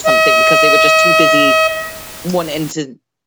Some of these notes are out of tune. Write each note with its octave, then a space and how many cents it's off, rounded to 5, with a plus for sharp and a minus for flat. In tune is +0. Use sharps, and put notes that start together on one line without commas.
D#5 +40